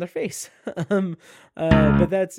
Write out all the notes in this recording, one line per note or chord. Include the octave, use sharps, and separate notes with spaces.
C#2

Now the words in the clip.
their face. um, uh, but that's